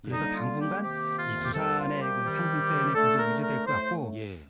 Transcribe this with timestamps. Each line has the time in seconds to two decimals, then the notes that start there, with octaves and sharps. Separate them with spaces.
0.12 D3 G3 A#3 D#4
0.36 F4
0.59 G4
0.83 C3 D#3 A#3 G4
1.18 F4
1.44 G4
1.53 C3 G3 A#3 A4
1.77 F4
2.00 G4
2.24 C3 D#3 G3
2.95 D3 A3 A4
3.18 A#4
3.41 A#4
3.65 A2 A3 C5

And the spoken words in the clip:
그래서 예. 당분간 이 어. 두산의 그 상승세는 계속 유지될 것 같고 예.